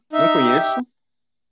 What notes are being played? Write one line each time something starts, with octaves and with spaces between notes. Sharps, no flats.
D#4 E5
G4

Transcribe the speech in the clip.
não conheço.